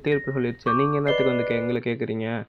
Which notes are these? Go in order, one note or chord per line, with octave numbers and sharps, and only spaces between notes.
A#6
C#6 D6 G6
B4 D5 D#5 C7 G7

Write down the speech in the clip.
தீர்ப்பு சொல்லிருச்சு. நீங்க என்னத்துக்கு வந்து கே- எங்களை கேக்குறீங்க?